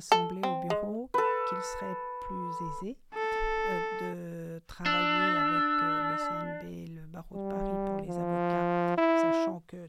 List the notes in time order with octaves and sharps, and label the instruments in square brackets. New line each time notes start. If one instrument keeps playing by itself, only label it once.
[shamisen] A4
C4
G#3
[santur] A4 B4
[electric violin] A4
[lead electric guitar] D4 [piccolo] E6
[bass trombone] G3
F3
E4